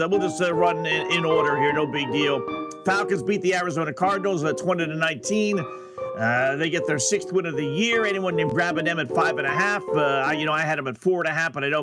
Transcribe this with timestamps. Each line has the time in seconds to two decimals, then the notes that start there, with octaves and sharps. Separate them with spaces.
0.14 D#4 G5
0.53 A4 C5 A5
0.91 F#4 A#5
1.11 D6
1.30 A4 C5 C6
1.50 A5
1.70 D4 A#5
1.95 A#5
2.09 G4 A#4
2.21 D6
2.48 D#4 D6
2.86 F#4 A#4
3.26 F#4
3.64 C5
4.03 D4 D6
4.42 F#4 C5
4.81 D#4
5.20 F#4 C5
5.53 D6
5.59 F#4 D#6
5.98 C5 D6
6.37 F#4 D#6
6.75 A4 C5
7.14 F#4
7.54 A#4
7.92 F#4 D6
8.32 A4 C5
8.71 D#4
9.10 F#4 A4 C5
9.49 F#4 C6
9.88 A4 C5
10.26 D#4 A#5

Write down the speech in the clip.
Uh, we'll just uh, run in, in, order here. No big deal. Falcons beat the Arizona Cardinals at 20 to 19. Uh, they get their sixth win of the year. Anyone named grabbing them at five and a half? Uh, I, you know, I had them at four and a half, but I know